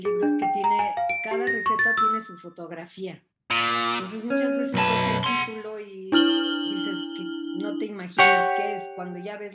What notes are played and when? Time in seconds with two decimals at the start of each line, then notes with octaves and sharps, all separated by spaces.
0.05 G#4
0.23 D4
0.42 G5
0.64 A#5
0.79 G#5
0.97 F5
1.09 D7
1.31 G4
1.47 A#6
1.66 C#6
1.79 A6
1.97 E6
3.51 A#2
4.30 C#4
4.74 B1 F#2 B4 A5
5.24 F#5 C6
6.12 D4 E4 F6 F#7 G7
8.19 G4 C#5 F#5